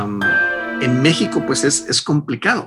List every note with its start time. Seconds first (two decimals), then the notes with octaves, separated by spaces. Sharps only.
0.21 F4 C5 D5 G6
0.56 A#3 E4